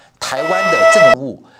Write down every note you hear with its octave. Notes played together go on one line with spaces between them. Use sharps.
E5